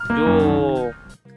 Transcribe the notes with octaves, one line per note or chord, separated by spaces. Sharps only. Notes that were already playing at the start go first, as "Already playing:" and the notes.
Already playing: F6
A#3
F#2
D#3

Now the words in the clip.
Yo,